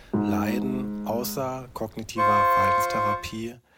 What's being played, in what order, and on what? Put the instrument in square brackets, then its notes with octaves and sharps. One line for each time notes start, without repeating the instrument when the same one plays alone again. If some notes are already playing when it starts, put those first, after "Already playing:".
[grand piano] G#2
[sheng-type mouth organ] F4 C5 C#6